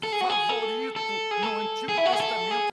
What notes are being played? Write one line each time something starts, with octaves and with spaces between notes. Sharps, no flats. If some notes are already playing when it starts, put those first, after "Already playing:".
A4
G#4
F#4
G#4
A4
A4
G#4
A4
G#4
E4
F#4
G#4
A4
G#4